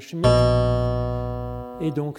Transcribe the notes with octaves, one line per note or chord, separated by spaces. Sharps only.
A#1 B2